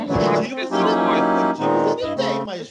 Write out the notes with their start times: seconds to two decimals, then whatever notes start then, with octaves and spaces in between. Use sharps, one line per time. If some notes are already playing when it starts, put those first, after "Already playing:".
0.07 A#2 D3 E3 F#3 G3 A3
0.51 C4
0.71 F#3 A#3 C#4 D#4 E4 G4
1.58 A#2 D#3 G#3 B3 C4 D#4
2.02 G2 E4 D#5
2.15 C#3 A3 C4